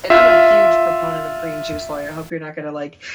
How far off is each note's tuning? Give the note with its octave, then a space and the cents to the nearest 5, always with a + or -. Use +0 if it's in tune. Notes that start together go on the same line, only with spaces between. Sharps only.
F4 +0 E5 +0